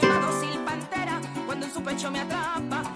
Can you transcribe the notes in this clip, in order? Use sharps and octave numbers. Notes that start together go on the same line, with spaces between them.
G3 C5 D5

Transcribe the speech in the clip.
una dócil pantera cuando en su pecho me atrapa